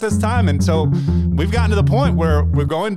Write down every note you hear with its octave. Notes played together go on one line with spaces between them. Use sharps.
F#2 G#3
F#2
F#2 G3
F#3
C#3
F3
E2 F3
E2
E2
C#3
E2 F3
E2
C#3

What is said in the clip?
this time. And so we've gotten to the point where we're going